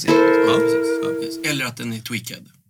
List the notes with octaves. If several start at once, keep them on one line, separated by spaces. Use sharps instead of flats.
E4 A4 A#4 C5